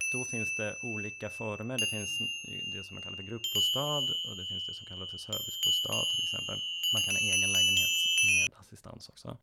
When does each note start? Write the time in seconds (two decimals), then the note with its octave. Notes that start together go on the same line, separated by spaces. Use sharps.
0.01 E7
1.79 F7
3.44 G7
3.55 F#7
5.33 G7
5.63 F#7
5.92 F7
6.83 F#7
6.97 F7
7.10 E7
7.33 E7
7.55 F#7
7.77 G7
8.18 E7
8.28 D#7